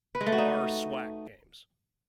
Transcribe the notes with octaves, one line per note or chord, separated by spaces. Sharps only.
B4
G#3
A3
F#4
D#4